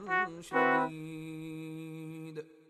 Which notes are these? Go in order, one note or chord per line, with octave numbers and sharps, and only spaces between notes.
F#4
C4 E4 F#4 B4